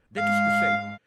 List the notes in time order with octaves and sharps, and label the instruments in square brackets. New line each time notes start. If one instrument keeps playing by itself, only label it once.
[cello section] G#2 G#3 [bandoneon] F5